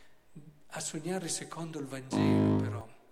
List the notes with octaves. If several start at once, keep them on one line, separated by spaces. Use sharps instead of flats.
G#1 G#2